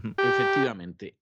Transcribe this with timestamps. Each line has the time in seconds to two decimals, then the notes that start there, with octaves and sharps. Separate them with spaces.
0.18 G4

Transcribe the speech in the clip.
Efectivamente.